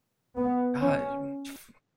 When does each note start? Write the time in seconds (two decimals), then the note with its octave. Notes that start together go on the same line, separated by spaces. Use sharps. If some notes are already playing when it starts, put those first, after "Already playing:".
0.37 B3
0.82 C#4